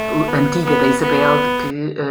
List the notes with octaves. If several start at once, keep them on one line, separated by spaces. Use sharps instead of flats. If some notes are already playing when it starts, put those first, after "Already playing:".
Already playing: A3
B3
B3
B3